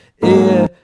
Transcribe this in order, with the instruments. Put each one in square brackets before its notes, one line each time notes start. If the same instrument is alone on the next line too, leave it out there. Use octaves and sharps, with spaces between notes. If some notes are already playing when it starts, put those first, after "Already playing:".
[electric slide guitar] G#2 [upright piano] F#3 A#3 D#4